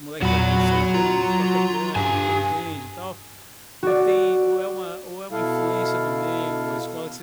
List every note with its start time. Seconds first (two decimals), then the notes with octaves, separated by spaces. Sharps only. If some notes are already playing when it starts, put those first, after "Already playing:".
0.22 E2 A#2 F#3 F#4 B5
0.94 F4 A#5
1.96 G2 G4 G#5
3.83 F#4 D5
5.32 B2 E4 A4 F5